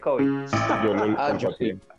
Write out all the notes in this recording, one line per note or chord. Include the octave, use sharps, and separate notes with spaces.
C#3
A1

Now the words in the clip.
COVID. Yo lo Ah, yo sí.